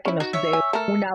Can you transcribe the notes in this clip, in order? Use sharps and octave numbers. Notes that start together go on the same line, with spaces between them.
C#4 E4
D#4 F#4
C#5 E5
G#5
A3 A4 A#4